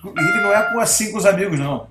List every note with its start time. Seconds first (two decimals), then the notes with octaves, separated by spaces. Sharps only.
0.18 F5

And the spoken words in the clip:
ele não é com assim com os amigos, não.